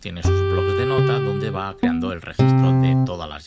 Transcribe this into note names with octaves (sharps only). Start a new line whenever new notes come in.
F#2 G4
C#3
B3
C3